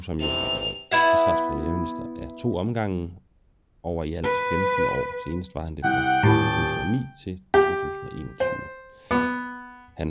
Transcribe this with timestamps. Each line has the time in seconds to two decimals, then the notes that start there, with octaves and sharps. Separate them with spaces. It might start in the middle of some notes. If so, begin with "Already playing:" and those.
0.20 B1 C3 E3 F7
0.91 B3 E4 F#5
4.24 B4
5.84 C2 F#5 G5
6.23 D#1 A2 G4 C#5 A5
7.54 G4
8.40 C5
9.11 B3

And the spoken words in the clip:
som jo har været Israels premierminister af to omgange over i alt 15 år. Senest var han det fra 2009 til 2021. Han